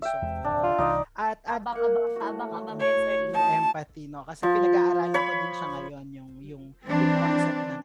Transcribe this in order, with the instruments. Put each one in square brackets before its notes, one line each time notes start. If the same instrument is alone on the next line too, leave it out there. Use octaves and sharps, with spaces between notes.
[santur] E5 G5
[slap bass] E2 G#3
[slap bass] D1 C#2 [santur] D4
[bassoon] F4
[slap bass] C2 E3 [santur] D#4 D5 D#5
[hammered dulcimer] A#3 F#5
A2 F#4
[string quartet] C#5
[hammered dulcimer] D#4 [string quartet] A5
[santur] F3
C#5 B5
[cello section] E3 C4 D4